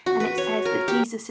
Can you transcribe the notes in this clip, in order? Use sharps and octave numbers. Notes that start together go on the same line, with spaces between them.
F#4
B4
C#5
A#4
G4